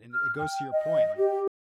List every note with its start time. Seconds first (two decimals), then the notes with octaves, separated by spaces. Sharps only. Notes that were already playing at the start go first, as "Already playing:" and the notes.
0.12 F6
0.37 G5
0.72 D#5
1.17 G4